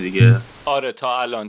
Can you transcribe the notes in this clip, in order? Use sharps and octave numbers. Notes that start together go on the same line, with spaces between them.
A#2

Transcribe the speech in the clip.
دیگه. آره تا الان.